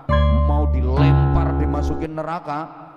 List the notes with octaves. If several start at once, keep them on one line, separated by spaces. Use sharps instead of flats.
D2 D5 C6 G#6
C#2